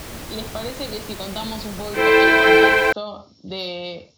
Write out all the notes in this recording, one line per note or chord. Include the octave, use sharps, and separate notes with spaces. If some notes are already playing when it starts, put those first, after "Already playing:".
E4 A4 C5 G5